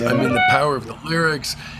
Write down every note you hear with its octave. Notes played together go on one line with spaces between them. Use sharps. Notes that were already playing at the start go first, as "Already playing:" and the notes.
C#5
D#4
A#4
D5
F#5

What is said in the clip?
Yeah. I mean, the power of the lyrics.